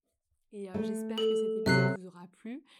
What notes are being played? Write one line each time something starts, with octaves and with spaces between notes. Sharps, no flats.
A3
A4
C3 F#3 E5 F#6 C7